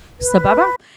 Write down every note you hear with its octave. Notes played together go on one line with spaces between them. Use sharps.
B4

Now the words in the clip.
סבבה?